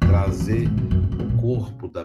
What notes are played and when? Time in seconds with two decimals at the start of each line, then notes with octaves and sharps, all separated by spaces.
0.02 F2
0.27 F#2
0.40 F3
0.52 D#3
0.65 G#2
0.77 F#2
0.91 F#2
1.03 G#2
1.12 F#2
1.19 G#2
1.29 A#2
1.54 C#3